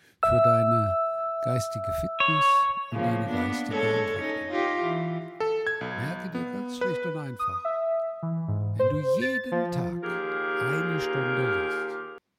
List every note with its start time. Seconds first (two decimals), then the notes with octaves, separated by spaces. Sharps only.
0.23 E5 E6
2.20 C#5
2.92 C#3 F3 A#3
3.29 A#3 B3 D4
3.70 G#3 A4 C#5
4.17 C#4 D#4
4.50 D#4 F4 G4
4.83 E3
5.40 A4
5.67 G#6
5.81 B1
6.35 B3
6.81 B4
7.39 D#6
7.65 E5
8.23 E3
8.48 G#2
8.79 C5
9.21 A6
9.52 F3
10.03 D#2 F4 G4 G#4 A#4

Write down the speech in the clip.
für deine geistige Fitness und deine geistige Entwicklung. Merke dir ganz schlicht und einfach, wenn du jeden Tag eine Stunde liest,